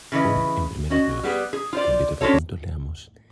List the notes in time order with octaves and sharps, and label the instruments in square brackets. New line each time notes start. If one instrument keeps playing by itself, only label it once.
[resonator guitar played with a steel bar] C#3 E3 B4 D#5
C#4 F#4 D#5
G3 B3 G#4
G#4
F4 C5 D5
C#4 D4 F4 F#4 A4 C#5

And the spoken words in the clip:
Hoy en Primero Dios te invito a que juntos leamos